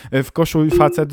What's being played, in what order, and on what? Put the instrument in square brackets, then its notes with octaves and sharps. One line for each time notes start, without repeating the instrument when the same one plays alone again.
[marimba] F4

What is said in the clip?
Y, W koszu facet